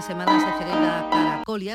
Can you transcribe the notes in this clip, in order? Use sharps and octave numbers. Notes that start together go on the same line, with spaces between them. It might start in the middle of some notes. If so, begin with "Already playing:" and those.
Already playing: G#3 D#4
D#3 G#3 D#4 B5
G3 A#3 D#4
G3 A#3 D#4 B5